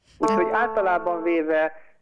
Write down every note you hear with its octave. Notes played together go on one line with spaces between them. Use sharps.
A3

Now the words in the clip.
Úgyhogy általában véve